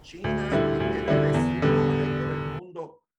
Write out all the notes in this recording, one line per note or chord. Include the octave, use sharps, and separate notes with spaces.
D2
D3 G3 E4
D2
D3 G3 E4
E2
D3 G3 B3